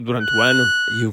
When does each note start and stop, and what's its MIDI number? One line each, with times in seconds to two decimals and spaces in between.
0.21 1.04 90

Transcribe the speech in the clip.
durante o ano e o